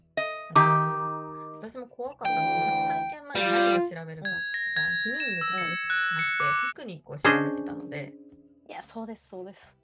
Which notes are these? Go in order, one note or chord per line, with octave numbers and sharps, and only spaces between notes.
D#5
D#3 D#4 G4 D6
D2 E3 G5
G3 F4
G#6
A#6
G#6
E7
E6
C#7
F#6
C#7
D6
C#4 D4 G#4 C5 D#5